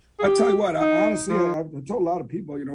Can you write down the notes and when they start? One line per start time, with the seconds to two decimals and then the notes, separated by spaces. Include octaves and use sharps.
0.19 G#4
0.24 G4
0.80 D#4
1.29 F3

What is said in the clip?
I tell you what, I, honestly, I, have told a lot of people, you know,